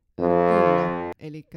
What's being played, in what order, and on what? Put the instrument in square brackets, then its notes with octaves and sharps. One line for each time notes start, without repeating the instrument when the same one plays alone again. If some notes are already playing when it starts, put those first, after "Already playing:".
[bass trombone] F2